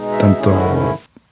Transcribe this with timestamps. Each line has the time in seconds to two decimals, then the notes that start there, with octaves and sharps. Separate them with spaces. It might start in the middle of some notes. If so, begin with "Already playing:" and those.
Already playing: B2 G#3 D#4
0.12 E5
0.38 G#2 D#3 A3 C#4 E4 G#4
0.56 F#4
0.74 E4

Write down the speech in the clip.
Tanto